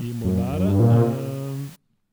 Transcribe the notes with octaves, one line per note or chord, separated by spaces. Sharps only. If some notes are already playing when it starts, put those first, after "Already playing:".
F#2
F#2
G2
A#2